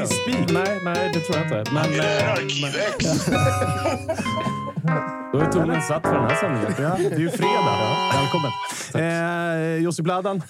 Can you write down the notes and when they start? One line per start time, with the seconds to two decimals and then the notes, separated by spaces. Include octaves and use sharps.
0.10 B4
0.32 F2
0.48 G3
0.65 C#5
0.95 G#4
1.13 B4
1.32 D#3
1.66 A#3
1.84 C#5
2.02 G#4
2.19 A#2
2.36 G3
2.99 E2 D3 F3 B4
3.32 E2 G2 B2 E3 C4 C#4 F#5 D#6
4.26 A#2 G#3 A#3 E4 B4 C6
4.45 C#3 G#3
4.88 C4 D#4
5.40 G#1 C#4
5.74 F#4 A#4
6.04 G1 G2 E3 G3
6.29 G#4 A#4 C5 D5 E5
7.42 F#3 G#4 G5 B5 F6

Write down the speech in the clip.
we speak. Nej, nej, det tror jag inte. Men, eh, då är tonen satt för den här sändningen. Ja, det är ju fredag. Ja. Välkommen. Eh, Josip Bladan.